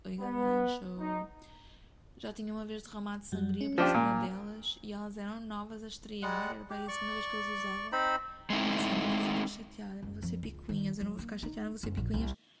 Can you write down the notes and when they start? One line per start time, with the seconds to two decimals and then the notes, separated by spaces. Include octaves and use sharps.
0.20 B3
1.00 D#4
3.32 F#2 F#3 G3
3.61 C#4
3.78 F3 D4 G4
3.94 A#2
6.23 G3 G#3 F#5
6.70 G4
6.88 D5 C#6
7.92 C4 D#4 C5 B5
8.50 G#3 A3 C4 D#4 E4
10.02 F#1
10.22 F2
10.43 C#2
10.69 D#3
11.01 F#3
11.19 A#3
11.43 D#4
11.83 F#1
11.97 A#1
12.14 C2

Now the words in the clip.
Oi, Gavancho. Já tinha uma vez derramado sangria para cima delas e elas eram novas a estrear. Era para aí a segunda vez que eu as usava. Eu pensei, não vou ficar chateada, não vou ser picuinhas, eu não vou ficar chateada, não vou ser picuinhas.